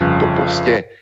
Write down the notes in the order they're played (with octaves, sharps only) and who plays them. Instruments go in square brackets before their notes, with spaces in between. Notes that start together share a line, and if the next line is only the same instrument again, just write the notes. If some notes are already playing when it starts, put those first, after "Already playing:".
Already playing: [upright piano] G1 F2 C#3